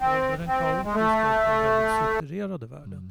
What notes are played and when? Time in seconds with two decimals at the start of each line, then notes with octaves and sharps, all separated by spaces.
0.01 C4
0.48 C4
0.85 G#3
0.94 A3